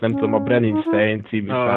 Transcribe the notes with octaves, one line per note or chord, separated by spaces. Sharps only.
C#4
D#4
E4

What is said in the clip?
nem tudom, a Brenningstein című Na, számú.